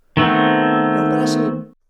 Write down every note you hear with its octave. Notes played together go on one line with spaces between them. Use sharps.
D#3 A3 B3 C4